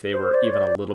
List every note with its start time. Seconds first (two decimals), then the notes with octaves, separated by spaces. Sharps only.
0.13 C5
0.34 D5
0.44 C#5
0.54 D5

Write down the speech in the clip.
they were even a little